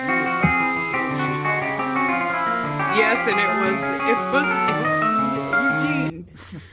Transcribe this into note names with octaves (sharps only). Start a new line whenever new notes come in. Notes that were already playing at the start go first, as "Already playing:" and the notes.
Already playing: C4
F3 F#4
F3 F#4
C4 G#4
E3
E3
C4 G4
D3
F#4
D3
G#3 F#4
C#3 G4
C4 G4
C#4 F#4
F4
F3
F4
F3 E4
A#3
D3
C#4 G4
F#4
C#4 F4
F3 G4
F3 G#4
A3
C#3
C#4
C#4 G#4
F#3
F#3
A#4
B3 A4
D#3 D5
D#3 D#5
A3 E5
C#3
C#3
C#4 F5
D#3
D#3